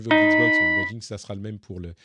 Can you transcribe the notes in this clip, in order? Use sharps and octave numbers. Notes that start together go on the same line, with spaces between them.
D#4 B5